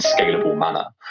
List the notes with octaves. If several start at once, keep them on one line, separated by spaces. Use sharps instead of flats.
D#5
G5
G#4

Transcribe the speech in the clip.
scalable manner.